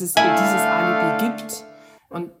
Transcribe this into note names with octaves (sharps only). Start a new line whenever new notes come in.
D3 A3 E4 F5 G#5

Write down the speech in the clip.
es äh, dieses Alibi gibt. Und